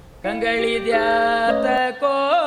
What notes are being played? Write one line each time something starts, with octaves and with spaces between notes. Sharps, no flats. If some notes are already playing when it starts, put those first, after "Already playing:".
E4 F5 C#7
G4 D7
G6
D#4 G#4 C5 F6 A#6
A3 C#4 B4 C#5 D#5 D#6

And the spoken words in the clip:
ಕಂಗಳಿದ್ಯಾತಕೋ